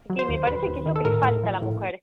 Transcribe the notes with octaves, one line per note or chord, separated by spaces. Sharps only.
F#3
C5
D#2
D#2 B4
D#2
D#3
A4
A2 A#4
A2
F3
A2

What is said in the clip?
sé qué, y me parece que es lo que le falta a la mujer, es